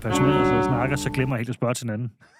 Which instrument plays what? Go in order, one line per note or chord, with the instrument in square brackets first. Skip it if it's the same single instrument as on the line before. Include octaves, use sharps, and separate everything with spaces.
[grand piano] D2 C#3 G3 D4 [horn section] F#3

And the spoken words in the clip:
passioneret og sidder og snakker, så glemmer jeg helt at spørge til hinanden.